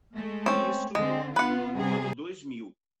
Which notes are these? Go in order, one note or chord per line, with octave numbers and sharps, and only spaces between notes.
G#3 A3
C4 C#4
D3 G#3 C4
B3 F4 B4 F#5
C3 G3 G#4